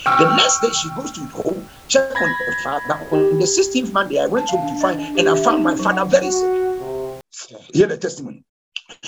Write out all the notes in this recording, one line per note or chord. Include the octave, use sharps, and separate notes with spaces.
G5 C#6 E6 F6
B5 G#6 A#6
G4
A5
F5
D4
D#5
D4
G4
E5
D#4
C#4
F#3
F#5
F#4
C3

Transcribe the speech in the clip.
The next day she goes to home, check on the father. On the 16th Monday, I went home to find, and I found my father very sick. Hear the testimony.